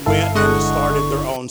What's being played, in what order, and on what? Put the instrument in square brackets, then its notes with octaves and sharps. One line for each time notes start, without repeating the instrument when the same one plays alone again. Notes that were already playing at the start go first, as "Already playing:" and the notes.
[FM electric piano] G1 E4 A4 [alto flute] F5
[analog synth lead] D3 [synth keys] G#3 D#5 F#5 [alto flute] C#6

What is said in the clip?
went and started their own